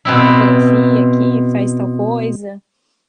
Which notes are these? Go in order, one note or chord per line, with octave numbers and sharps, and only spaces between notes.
B2 C4 E4